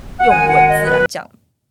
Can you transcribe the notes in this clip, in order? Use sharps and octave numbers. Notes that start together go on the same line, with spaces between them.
F#5
F#2 D#3 G#3 G#5
F#5
D#5
B2 F#3 B4